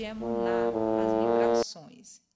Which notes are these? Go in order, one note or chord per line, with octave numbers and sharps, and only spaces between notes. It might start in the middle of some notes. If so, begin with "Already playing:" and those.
A#2
A2
A#2